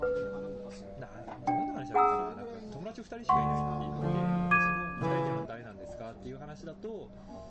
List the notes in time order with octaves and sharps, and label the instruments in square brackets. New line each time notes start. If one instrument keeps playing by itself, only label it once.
[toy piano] B4
D4 G5
G#4 F#5 G#5 A#5 D#6 E6
[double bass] D2 [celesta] F#5 C6 C#6
[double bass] F3
[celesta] D6 G#6 D#7
[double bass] C#3 E3